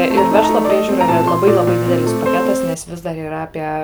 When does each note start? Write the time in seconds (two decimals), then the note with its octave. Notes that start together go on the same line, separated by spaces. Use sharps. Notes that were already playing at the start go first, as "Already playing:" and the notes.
Already playing: C4
0.10 A3
0.17 A#5
0.31 D#4 A5
0.44 A#5
0.49 A3
0.65 D5
0.69 A3 D#5
0.89 C4
1.01 A#5
1.08 A#2 A5
1.27 A#2 C6
1.47 A#2 D5
1.67 A#2
1.86 C4
2.06 A3
2.26 C4 C5
2.45 C4